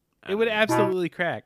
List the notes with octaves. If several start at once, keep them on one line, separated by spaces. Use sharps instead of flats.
B2 E4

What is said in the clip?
It would absolutely crack.